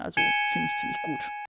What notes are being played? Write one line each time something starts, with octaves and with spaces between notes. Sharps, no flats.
G#5 G#6 C#7 D#7 E7 G7